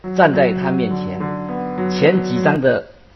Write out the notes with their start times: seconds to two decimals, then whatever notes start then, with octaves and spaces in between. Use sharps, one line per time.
0.04 F#3
0.33 F#3
0.62 F#3
0.91 D3
1.20 D3
1.49 B3
1.78 F#3
2.07 F#3
2.36 F#3